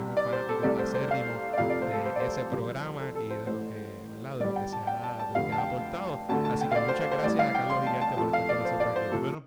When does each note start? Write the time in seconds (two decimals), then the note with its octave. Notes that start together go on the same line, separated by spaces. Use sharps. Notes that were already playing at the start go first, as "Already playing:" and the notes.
Already playing: C2 C3 G3
0.17 D5
0.33 C5
0.49 A4
0.63 C2 C3 A3 D5
0.79 C5
0.95 C5
1.11 F5
1.53 D5
1.58 F1 F2 C3 F3 A3 F5
1.70 D5
1.82 C5
1.93 A4
2.06 C5
2.16 D5
2.20 C5
2.37 C5
2.52 C2 C3 F3
3.00 A4
3.15 A4
3.30 C5
3.46 A1 A2 A3 C5
4.40 G1 G2 G3 D5
4.56 G5
4.73 A5
4.87 G5
5.04 A5
5.19 A5
5.35 F1 F2 D3 F5
5.52 A5
5.58 G5
6.29 D2 D3 A3 A5
6.45 A5
6.61 G5
6.71 F5
6.76 D5
6.88 C5
7.00 C5
7.11 C5
7.23 A1 A2 G3 D5
7.39 F5
7.55 G5
7.70 C6
7.87 A5
8.01 A5
8.17 F2 F3 A3 A5
8.33 F5
8.49 D5
8.65 C5
8.80 D5
8.96 C5
9.12 C3 F3 A3 A4